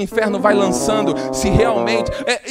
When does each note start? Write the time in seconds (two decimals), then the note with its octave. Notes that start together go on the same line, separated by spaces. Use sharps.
0.12 A3
0.20 A#3
0.30 B3
0.39 C4
0.47 B2 B3 C#4
0.64 E4
0.77 C#3 D#4
0.90 D4
1.04 C#4 D#4
1.11 C3
1.43 F#4 G#4
1.58 C5 D5
1.74 A#2
1.84 C5 D5
1.95 C5 D5
2.05 C#5 D#5